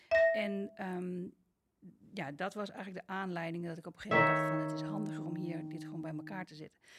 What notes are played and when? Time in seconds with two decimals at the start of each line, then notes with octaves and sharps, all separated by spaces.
0.11 E5 A#6
4.11 D#3 C#5 E5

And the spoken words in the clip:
En um, ja, dat was eigenlijk de aanleiding dat ik op een gegeven moment dacht van het is handiger om hier dit gewoon bij elkaar te zetten.